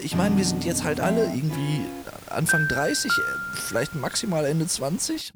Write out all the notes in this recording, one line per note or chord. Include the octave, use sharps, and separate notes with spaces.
F2 B2 D#3 F#3 D4 D#5
F2 C4 E5
C#4 F4 B4
G6
F6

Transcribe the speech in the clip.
Ich meine, wir sind jetzt halt alle irgendwie Anfang 30, äh, vielleicht maximal Ende 20.